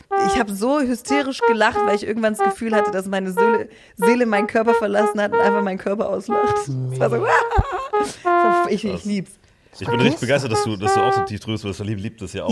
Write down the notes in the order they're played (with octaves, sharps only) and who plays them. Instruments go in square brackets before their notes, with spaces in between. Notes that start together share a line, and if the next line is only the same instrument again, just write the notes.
[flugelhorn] G4
G#4
A#4
G#4
G4
G#4
A#4
A#4
G#4
A#4
G#4
A#4
G#4
A#4
G#4
F4
A#4
G#4
G4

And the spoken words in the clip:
ich habe so hysterisch gelacht, weil ich irgendwann das Gefühl hatte, dass meine Seele, Seele meinen Körper verlassen hat und einfach meinen Körper auslacht. Das war so, das war, ich, ich lieb's. Ich bin richtig begeistert, dass du, dass du auch so tief drüber bist. Salim liebt das ja auch.